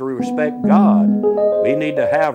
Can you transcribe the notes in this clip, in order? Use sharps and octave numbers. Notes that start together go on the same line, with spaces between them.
B3
G#3
B3
G#4
D#5
C5
D5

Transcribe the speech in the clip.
we respect God, we need to have